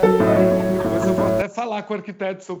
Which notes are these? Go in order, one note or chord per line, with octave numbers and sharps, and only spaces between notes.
F#3 A4
A2
D#5
F#3 C#5
A2
F#3
A2
F#3
A2
C#5